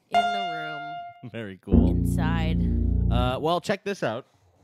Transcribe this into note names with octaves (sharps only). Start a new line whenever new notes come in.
F5
A#1 F2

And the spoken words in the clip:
in the room Very cool. inside. Uh, well, check this out.